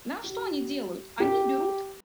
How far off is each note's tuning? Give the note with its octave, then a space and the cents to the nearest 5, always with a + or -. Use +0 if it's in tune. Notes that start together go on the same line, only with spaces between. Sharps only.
G4 -45
G4 -5